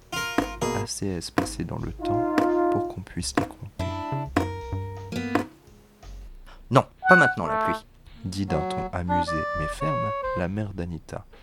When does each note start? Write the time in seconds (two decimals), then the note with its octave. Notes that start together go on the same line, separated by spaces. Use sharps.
0.13 F4 A#4
0.62 B2 A#3 G#4
2.00 D#4 F4
3.79 F#2 D4 E4
4.12 C#3
4.36 F#2 A#4
4.72 G2
5.12 A#3 B3
7.04 F#5
7.41 A3
8.49 F#3
9.08 D4
9.27 D5
9.80 C#5
10.23 C5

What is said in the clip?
Assez espacées dans le temps pour qu'on puisse les pas maintenant la pluie. Dit d'un ton amusé mais ferme la mère d'Anita,